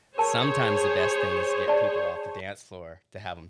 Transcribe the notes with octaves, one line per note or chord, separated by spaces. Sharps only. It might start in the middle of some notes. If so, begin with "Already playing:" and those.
G#4 A#4 C5 C#5 A5
G4 D5 A5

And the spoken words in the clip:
sometimes the best thing is to get people off the dance floor to have them